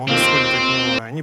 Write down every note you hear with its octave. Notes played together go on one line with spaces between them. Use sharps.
D#2 D#3 A#3 C4 F4